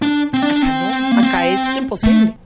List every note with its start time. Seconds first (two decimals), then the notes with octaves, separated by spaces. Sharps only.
0.02 D4
0.34 C4
0.42 D4
0.62 C4
1.12 A#3
1.23 C4
2.03 A3